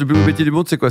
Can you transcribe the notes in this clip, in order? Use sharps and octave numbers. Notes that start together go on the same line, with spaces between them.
G2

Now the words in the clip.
Le plus beau métier du monde, c'est quoi?